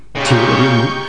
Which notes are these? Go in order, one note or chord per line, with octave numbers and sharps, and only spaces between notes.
A#2 C#3 D#4 G4 C#6 G6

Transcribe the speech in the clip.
Sí, lo mismo.